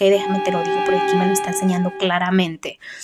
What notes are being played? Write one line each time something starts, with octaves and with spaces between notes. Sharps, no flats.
G4 G#5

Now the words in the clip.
Déjame te lo digo porque aquí me lo está enseñando claramente